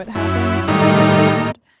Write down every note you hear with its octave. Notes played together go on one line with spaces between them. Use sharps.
F#2 E4
A2 D#3 G3 D#4